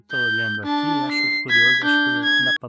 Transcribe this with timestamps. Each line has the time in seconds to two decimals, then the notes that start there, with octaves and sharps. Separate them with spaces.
0.12 G6
0.64 D4 A5
1.12 C7
1.50 G#6 B6
1.84 D4 G6
2.24 G#6